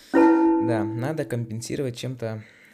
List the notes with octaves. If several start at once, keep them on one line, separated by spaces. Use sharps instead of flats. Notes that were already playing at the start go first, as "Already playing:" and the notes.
C#4 E4 B4 A5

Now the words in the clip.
Да, надо компенсировать чем-то